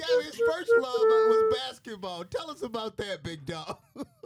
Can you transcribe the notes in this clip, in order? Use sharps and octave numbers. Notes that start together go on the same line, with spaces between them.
B4
A#4
A#4
A#4
A4